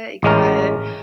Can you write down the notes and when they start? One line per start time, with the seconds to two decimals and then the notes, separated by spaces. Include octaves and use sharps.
0.23 A1 G#3 C#4 A#4